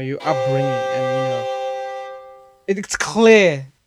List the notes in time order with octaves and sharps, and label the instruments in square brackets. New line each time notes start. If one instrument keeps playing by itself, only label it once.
[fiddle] G4 C5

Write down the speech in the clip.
your upbringing and you know it's clear